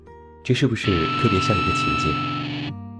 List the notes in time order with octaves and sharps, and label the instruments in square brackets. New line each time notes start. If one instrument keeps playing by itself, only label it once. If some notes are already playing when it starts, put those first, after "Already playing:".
[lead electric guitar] B2 D3 [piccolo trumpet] E6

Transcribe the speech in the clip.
这是不是特别像一个情节？